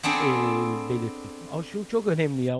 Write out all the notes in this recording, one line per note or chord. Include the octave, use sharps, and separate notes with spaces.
B3 C4 D4 G#4 A4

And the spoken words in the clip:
e, belirttim. Ama şu çok önemli ya.